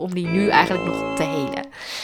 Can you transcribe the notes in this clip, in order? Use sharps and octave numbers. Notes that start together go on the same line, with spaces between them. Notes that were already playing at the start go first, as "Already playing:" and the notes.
A1 E4 D7
C#4 C6 E6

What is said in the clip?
om die nu eigenlijk nog te helen.